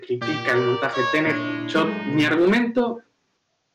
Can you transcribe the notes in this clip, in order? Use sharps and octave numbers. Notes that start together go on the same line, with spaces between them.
A#2 G4 D5 G6
A#4 D5
C#5 D#5
A#2 G#3 D4 E4
F#3 G#3 A3 D#4
B2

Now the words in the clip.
critica el montaje Tenet. Yo, mi argumento